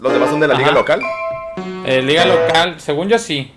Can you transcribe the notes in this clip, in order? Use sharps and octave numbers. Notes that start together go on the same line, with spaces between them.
D4 F4 G#4 A#4 C5 D5
A5 D#6
C#7
E5 C6 D7
F#3
A1 A#2 B4 E5 F#6 A#6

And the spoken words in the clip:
¿Los demás son de la Ajá. liga local? Eh, liga local, según yo sí.